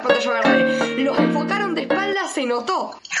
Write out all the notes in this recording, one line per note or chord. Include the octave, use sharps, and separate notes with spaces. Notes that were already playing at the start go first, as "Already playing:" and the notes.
Already playing: A3
C#5
D#3 A#3 C#4 C5
A#4
F3 A#3 D#4
D#3 A#3 D#4 C#5